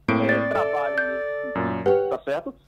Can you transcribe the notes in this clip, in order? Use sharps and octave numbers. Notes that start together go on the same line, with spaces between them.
A2 A#3 C4 D7
D5 A6
A4 E5
G6
F#2 A#2
G4 B4 C#5 F#5